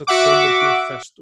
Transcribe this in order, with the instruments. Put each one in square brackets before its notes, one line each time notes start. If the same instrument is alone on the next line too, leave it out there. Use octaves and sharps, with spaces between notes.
[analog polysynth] F#4 E5 F#5 D6